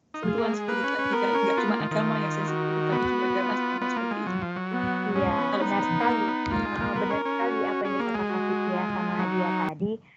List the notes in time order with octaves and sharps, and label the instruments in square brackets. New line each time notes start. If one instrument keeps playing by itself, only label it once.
[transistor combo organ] D#4
[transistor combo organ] F4 [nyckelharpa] G#4
[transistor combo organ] A#3
G#3
[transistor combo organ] A#3 [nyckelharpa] B4
[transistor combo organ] C#4
C#4
[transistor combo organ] B3 [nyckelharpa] A#4
[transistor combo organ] C#4
[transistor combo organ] B3 [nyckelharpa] F4
[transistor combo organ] A#3
D#3
D#3
[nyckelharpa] F#4
[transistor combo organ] B3
[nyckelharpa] F4
[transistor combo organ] B3
A#3
G#3
F#3
F3
F#3
[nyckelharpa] B3
[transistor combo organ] G#3 [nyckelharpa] C#4
[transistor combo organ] B3
[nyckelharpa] D#4
[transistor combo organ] A#3
B3
[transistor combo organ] A#3 [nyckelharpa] F4
[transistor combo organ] G#3
A#3
[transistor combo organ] B3 [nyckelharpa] A#4
[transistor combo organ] C#4
C#4
[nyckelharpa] F#4
[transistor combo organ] C#4 [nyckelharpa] G#4
[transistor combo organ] A#3
G#3
[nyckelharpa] F#4
F4
[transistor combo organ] F#3 [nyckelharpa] D#4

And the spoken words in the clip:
sentuhan sedikit lagi kayak nggak cuma agama yang sensitif itu tapi juga ada ras dan lain sebagainya. Iya Kalau benar sekali, uh, benar sekali apa yang dikatakan Tia sama dia tadi.